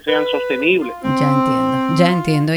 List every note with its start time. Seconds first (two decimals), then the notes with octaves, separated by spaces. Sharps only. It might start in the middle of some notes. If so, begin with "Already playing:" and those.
0.07 B4
0.79 F4
1.02 C4
2.08 F4